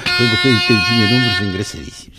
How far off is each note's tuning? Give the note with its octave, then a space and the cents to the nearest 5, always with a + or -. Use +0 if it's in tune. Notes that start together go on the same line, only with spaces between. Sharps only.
F4 +40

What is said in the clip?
Foi uma coisa que tinha números engraçadíssimos.